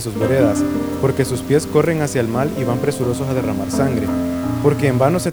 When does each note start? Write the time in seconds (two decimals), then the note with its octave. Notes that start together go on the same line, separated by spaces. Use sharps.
0.15 A#3
0.21 F2 C4
0.39 D4
0.56 C3 D4
0.74 A#3
0.91 F2
1.26 F2
1.62 G2
1.97 G2
2.32 G2 A3
2.56 C4
2.67 D3
3.03 F2
3.37 F2
3.73 F2 A3
4.08 F2
4.43 A#1
4.78 A#2